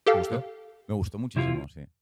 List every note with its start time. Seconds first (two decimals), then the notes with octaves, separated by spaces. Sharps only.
0.06 G4 A4 F5
1.36 C3 E4 F4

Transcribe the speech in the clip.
¿Te gustó? Me gustó muchísimo, sí.